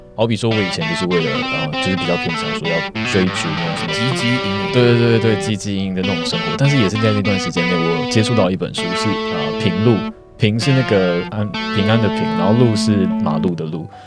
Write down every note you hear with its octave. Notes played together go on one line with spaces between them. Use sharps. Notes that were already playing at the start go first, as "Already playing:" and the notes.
G3
A3
C4
B3
A3
B3
C4
C4
C4
B3
B3
A3
G3
A2
B2
A2
G2
A2
G2
A2
G2
A2
G3
F3
G3
B3
A3
A3
C4
B3
B3
A3
F3
A3